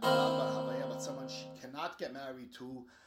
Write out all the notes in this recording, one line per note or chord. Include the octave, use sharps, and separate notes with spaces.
D#3 A#3 C4 E4 D#5 F5